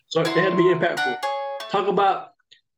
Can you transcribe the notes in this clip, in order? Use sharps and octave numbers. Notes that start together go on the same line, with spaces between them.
E4 F#4 A#5 C6
D4 F#5 A#5
G#4 C#5
A3